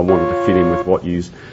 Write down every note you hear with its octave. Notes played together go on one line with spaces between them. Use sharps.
F4 C#5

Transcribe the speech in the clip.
wanted to fit in with what you